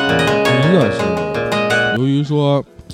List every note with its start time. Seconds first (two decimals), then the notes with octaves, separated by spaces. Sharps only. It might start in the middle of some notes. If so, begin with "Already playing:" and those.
Already playing: C#3 G#3 F#5
0.09 A#2
0.19 D#5
0.27 G#3
0.45 A#2 C#5
0.63 A#2
0.81 A#2
0.99 G#3
1.17 G#3
1.34 A#2
1.52 G#3 D#5
1.70 A#2 F#5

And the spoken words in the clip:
嗯，一个是由于说，